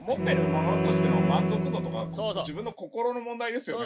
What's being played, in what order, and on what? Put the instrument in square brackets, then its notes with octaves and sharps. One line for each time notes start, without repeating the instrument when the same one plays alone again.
[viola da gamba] F#2 E3 F#3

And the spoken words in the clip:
持ってるものとしての満足度とかこそうそう。自分の心の問題ですよね。